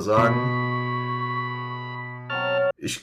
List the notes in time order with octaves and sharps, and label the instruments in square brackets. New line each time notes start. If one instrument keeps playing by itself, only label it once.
[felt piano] B2 [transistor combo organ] B5 [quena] C#6
[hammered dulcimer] F#3 C4 C#5 [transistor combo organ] A5 F6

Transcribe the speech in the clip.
sagen, ich